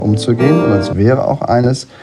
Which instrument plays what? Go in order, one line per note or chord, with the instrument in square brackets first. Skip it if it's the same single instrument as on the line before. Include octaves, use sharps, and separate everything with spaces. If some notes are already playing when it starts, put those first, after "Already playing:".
Already playing: [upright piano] D3 A3 C4
[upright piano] C3 D#3 G3 D4 F4 [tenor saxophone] A#3